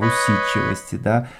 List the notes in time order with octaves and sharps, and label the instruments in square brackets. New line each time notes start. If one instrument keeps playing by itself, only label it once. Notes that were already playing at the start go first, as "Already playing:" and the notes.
[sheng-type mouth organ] B4 C#5 D#5 B5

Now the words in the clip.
усидчивости, да,